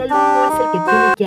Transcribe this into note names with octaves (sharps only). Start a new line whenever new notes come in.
D4 G4
D#4
F#4 C5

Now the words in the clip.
alumno es el que tiene que